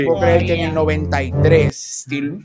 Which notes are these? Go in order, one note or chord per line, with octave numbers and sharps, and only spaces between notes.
F#1
F2
C#2 G2 D3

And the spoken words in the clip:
no puedo creer oh, que yeah. en el 93 mm -hmm.